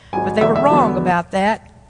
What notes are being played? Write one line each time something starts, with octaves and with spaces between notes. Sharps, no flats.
G#1 G#2 F#3 G#5
E1 E2 D3 E5
E5
E2 D3 F#3 B3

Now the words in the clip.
but they were wrong about that.